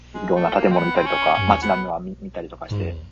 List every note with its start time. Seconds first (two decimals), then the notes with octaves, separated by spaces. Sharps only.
0.14 G#3
0.36 A3
0.57 A#3
0.71 C4
0.77 B3
0.95 C4
1.06 C#4
1.34 C#4
1.62 B3